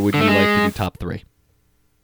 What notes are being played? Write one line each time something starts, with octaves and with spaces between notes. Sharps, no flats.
D3
A3
G#3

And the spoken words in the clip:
would you like to do top three?